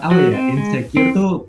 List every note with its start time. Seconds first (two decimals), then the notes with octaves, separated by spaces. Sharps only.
0.11 F#3 F#4
0.34 C4
0.57 G#3
0.97 C4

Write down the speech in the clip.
apa ya insecure tuh